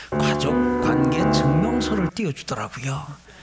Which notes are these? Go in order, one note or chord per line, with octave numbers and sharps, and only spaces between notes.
D2
B3
D#3
D2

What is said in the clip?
가족 관계 증명서를 띄워주더라고요.